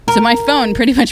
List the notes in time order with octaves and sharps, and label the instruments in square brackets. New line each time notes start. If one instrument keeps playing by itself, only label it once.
[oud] A#4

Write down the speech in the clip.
So my phone pretty much